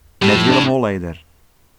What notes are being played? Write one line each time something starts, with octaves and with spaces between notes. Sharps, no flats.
A2 G3
F3
A2 D4